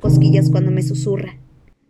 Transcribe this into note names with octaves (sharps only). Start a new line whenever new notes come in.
C3 D#3